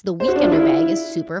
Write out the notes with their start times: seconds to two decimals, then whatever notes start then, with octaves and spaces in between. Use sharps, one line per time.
0.20 C5
0.28 F#4
0.36 D4
0.44 F4
0.51 E4